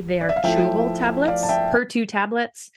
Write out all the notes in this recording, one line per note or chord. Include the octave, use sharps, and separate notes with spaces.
D5
E5
F5
F3 A3 E4 E5 G5
D5 F5
A5
E5 G5